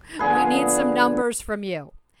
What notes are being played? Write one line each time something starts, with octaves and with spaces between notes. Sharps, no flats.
D3 F3 B3 G#4 B4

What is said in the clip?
We need some numbers from you.